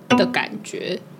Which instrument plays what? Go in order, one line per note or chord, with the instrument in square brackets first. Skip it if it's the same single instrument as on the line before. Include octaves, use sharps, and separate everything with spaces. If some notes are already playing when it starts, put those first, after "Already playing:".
[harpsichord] B3 B4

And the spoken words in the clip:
的感觉，